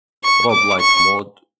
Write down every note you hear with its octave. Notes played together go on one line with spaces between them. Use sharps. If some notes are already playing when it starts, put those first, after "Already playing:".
C#6
D6
C#6